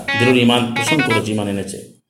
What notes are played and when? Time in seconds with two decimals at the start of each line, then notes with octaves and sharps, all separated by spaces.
0.08 C#4
0.76 C#4
0.88 D#4
0.99 F#4
1.11 E4